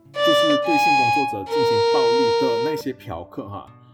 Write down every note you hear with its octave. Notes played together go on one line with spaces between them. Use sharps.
D5
G#5
A#4